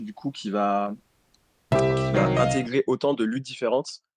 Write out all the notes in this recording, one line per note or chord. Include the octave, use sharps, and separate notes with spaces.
C2 G4 E5
D#3 F#3 C7
D#5 F5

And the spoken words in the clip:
du coup qui va qui va intégrer autant de luttes différentes